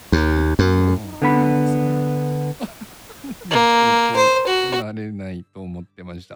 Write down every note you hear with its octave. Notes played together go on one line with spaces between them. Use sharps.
D#2
F#2
D3 B3 B5
A#3
C5
F#4